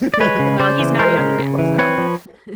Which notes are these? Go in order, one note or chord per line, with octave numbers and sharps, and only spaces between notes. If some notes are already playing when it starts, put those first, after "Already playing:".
D5
G#3 B4 C#5
C#3
C#3 C5 D5
E3
G#3 A#4 C5
C#3
C#3
E3
C4 B4 C#5
F3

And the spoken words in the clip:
Well, he's not a young man, Right. so